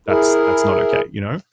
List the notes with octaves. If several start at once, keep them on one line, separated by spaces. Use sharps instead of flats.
E4 G#4 A#4